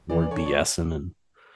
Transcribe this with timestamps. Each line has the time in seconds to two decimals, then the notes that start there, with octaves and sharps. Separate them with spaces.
0.10 E3 D5
0.31 D3 C#5
0.46 D5